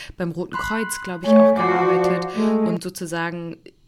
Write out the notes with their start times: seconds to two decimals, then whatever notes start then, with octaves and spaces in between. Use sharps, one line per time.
0.53 B5 C6 F#6
1.24 A3 C#5 G#5
1.57 F3 F#4 C5 D5 F#5 D6
2.34 G#3 A3